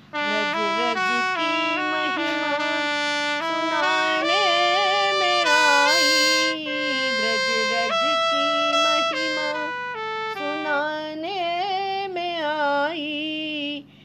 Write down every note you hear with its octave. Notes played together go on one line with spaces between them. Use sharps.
D4
E4
F#4
E4
F#4
D4
D4
E4
F#4
D5
B4
C5
C5
E5
E5
C5
B4
A4
G4